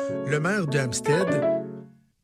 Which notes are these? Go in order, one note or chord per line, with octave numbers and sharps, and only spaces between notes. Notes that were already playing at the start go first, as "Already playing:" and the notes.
Already playing: C#4 C#5
C#3 F#3 A3
B2 A3
A4
B4
C#5
C#3 F#3 A3 D4 D5
E4 E5